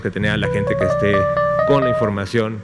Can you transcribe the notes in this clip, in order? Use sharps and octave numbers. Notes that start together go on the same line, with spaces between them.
C#2 C3 E3
B4
C#5
D#5
D5
D5
D5
D#5
D#5